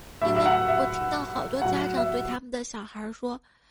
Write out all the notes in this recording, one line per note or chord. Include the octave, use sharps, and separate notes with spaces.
A2 F#3 E5
E5
F#5
E5
A2 F#3 F#5
E5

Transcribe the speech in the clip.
：“因为我听到好多家长对他们的小孩说，